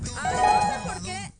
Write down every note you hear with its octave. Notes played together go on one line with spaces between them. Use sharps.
F#5
B4
D#5
G#5